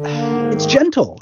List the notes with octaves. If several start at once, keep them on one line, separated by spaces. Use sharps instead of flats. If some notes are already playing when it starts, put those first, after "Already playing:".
Already playing: D3
A#3
G#2
D#3